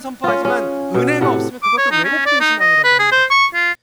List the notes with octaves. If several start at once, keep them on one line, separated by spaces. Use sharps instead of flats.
C#4 F4
C#4 G#4
B2
A2 C3 A4 F#5
D6
C#5
D#4
C#4
D5
D#4
D#5
B4
G#4
C5
C#6
F4